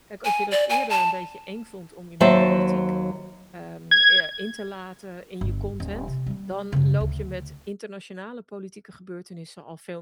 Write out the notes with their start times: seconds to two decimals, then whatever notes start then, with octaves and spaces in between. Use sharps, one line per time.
0.25 G#5
0.51 D5
0.70 G#5
0.90 A5
2.20 D#2 F#3 C5 E5 A5
3.91 G#6
5.41 G1
5.80 D#1
6.08 C3
6.26 G3 A#3
6.72 F#2 C#3
7.00 D2